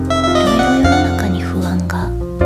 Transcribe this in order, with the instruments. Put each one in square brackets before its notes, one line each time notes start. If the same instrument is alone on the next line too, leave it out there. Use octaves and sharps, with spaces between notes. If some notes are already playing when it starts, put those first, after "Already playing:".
Already playing: [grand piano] F2 C3 D#3
[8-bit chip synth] E5
E5
D#5
D5
F#5
F5
F#5